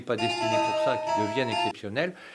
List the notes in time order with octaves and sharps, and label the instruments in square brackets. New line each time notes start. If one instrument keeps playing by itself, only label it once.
[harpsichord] F4 [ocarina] A5
[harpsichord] F4 [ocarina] G#5
[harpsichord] E4 [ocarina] A5
[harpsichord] D#4
D#4
[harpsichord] E4 [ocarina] A#5
[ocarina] A#5
[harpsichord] F4 [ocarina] A5